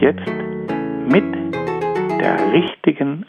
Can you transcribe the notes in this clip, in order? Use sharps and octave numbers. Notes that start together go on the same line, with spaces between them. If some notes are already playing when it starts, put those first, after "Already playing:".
Already playing: F#2
D#2 D#3 F#3 A3
E2 C#3 E3 A3 C#4
F#2 E3 C#4 E4
E2 C3 E3 G#4 C5
F#4 A4
G#4 C5
D#2 D#3 F#3 F#4 A4
E4 G#4
E4 G#4
G#2 F#3 E4 G#4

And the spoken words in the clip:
jetzt mit der richtigen